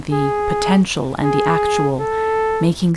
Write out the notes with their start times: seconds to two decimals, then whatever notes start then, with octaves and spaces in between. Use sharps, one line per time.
0.12 G#4
1.23 G#4
1.99 A4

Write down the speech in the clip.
the potential and the actual, making